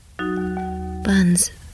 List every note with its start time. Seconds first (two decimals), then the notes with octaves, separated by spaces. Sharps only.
0.19 F#3 D#4 F#4
0.37 D#2
0.57 D#2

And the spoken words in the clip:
Buns,